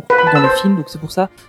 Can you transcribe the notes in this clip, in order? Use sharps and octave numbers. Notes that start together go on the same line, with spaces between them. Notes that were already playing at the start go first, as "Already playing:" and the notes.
B4
B5
A5
E6
C5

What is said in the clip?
retrouve dans les films. Donc c'est pour ça